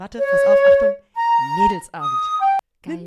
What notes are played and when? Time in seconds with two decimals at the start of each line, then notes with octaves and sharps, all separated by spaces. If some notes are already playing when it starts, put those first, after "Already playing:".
0.19 C#5
1.15 A#5
2.00 D#6
2.40 G5